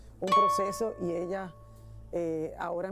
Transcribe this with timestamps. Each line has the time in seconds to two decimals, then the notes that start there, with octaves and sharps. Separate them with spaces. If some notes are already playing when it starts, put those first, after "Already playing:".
0.27 D5 C#6